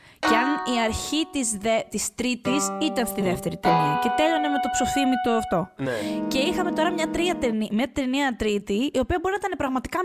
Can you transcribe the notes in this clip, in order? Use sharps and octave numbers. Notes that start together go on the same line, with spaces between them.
D#4 F#4
G3
B3 G4 G#4 F#5
E3 G#3 A#3 D#4